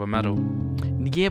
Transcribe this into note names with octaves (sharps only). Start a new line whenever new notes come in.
G#2
C3 C#4
F2
C3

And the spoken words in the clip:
a medal. Yeah,